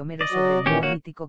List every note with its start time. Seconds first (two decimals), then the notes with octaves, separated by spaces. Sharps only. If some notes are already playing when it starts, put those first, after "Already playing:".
0.21 D5 D#5
0.32 F#3 F#4
0.66 A#2 D#3 E3 C#4 G4
0.83 A#3 F#4 C#5